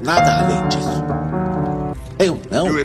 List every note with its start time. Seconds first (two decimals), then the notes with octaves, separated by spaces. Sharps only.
0.16 D#2 F5
0.40 F#3
0.63 D3
0.86 D#2
1.09 D#2
1.32 F#3
1.56 D3